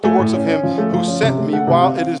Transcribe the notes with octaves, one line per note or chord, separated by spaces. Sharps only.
A3 G#5
A2
C#4
C#4
F3
A3
F3
C#4
C3
A3
A3 F#5
C3
C4 F5
C4 F5